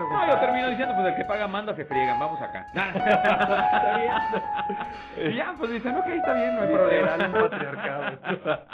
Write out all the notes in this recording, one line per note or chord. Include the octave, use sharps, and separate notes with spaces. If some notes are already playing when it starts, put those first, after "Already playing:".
Already playing: A5 B5
G#5
E5
F#5
F#5
G#5
F#5
F#5
F#5
G#5
F#5
A5
G#5
F#5
F#5
E5
D5
C#5
B4
A4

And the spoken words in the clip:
No, yo termino diciendo, pues el que paga manda, se friegan, vamos acá. Está bien. Ya, pues dicen, ok, está bien, no hay problema. un patriarcado.